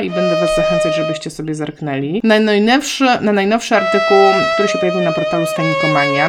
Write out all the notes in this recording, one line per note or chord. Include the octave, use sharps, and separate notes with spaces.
D#5
E5
D#5
C#5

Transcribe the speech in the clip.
i będę Was zachęcać, żebyście sobie zerknęli. Na najnowszy, na najnowszy artykuł, który się pojawił na portalu Stanikomania,